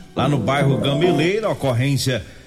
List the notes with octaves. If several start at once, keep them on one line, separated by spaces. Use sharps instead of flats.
E2 D3 F3 B3
E2 D3 F3 B3 E5
C5
D5
E5
C3 F3 B3 F4 F5